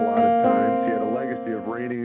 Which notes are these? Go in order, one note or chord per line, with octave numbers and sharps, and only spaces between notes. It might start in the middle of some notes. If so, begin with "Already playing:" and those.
Already playing: A#3
A#3
C4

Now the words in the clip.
lot of times. He had a legacy of reining